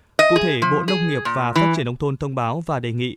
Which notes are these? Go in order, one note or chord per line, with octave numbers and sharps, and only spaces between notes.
D#5
G#4
F3
G#4
A#2
E3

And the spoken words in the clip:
Cụ thể, Bộ Nông nghiệp và Phát triển Nông thôn thông báo và đề nghị